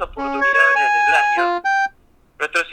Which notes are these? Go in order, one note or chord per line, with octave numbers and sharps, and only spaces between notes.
C#4
C#5
C#5
G#5
F4
G5